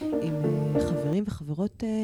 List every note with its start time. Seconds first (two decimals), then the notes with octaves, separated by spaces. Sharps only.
0.01 D#4
0.12 A#3 D4
0.44 F3 A3
0.75 A#3 D4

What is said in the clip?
עם uh, חברים וחברות uh,